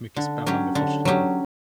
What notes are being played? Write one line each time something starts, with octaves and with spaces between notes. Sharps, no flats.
D3
F#3 C#4 G4
D3
F#3 C#4 G4